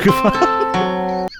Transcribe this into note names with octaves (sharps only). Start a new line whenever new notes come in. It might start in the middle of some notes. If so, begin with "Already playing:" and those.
C4
A4
F#3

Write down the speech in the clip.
gefahren.